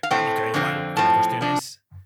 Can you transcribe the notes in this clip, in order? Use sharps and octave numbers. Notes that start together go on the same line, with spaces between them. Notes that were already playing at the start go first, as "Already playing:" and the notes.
F5
A2 A3 C4 G5
F2 D3 F3 C4
A2 F3 C4 A5
F3 D4